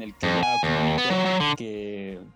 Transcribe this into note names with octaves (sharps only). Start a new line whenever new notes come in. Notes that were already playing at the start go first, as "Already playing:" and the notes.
F2
G#5
D#2
B3
F#3
F#3
D3